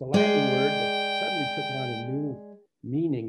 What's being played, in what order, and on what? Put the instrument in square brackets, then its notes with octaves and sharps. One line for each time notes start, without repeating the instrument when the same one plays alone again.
[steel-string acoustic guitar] G#3 G#4 D5 [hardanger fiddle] G5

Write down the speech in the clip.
a Latin word that suddenly took on a new meaning